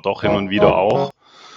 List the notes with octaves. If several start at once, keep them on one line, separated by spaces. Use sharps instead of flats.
D2 C#3 E3 G#3
D2 C#3 E3 G#3
C#3 F#3